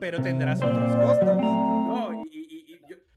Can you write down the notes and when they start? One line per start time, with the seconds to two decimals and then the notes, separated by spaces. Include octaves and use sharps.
0.18 C3
0.49 F#3
0.62 A#2 C4 C5 D5
1.22 F#3
1.39 A3 C4 A#5